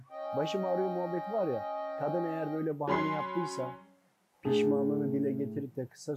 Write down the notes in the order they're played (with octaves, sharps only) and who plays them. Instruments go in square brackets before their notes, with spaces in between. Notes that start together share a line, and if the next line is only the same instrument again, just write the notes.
[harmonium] C#4 D#5 G5
[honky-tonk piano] F#3 C#4 B5 C6 C7
[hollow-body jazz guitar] A2 D4 G#4 A5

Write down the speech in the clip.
Başım ağrıyor muhabbeti var ya kadın eğer böyle bahane yaptıysa pişmanlığını dile getirip de kısa